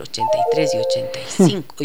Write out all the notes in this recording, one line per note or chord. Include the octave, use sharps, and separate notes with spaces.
A5
D#5
F5
A#4
C5